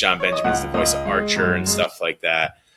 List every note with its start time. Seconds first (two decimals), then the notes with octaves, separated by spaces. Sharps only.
0.20 C#5
0.32 D#5
0.44 C#2 F#5
0.74 C#2 D#5
1.05 G#3
1.36 F#2
1.67 G#3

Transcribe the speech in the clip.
Jon Benjamin's the voice of Archer and stuff like that